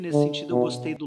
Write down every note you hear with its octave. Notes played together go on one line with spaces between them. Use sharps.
D3
B2